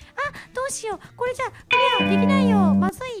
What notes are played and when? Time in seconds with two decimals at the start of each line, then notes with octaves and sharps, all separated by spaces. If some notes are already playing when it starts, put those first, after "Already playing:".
1.73 B4
2.00 G2